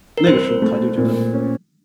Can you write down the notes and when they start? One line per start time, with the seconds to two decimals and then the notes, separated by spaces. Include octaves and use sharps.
0.18 A#4
0.27 C2 C5
0.62 A3
0.98 A#2
1.33 C#4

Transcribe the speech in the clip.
那个时候他就觉得，